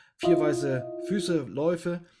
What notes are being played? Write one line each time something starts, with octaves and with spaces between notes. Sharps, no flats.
E4 F4 D#5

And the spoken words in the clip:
vier weiße Füße, Läufe,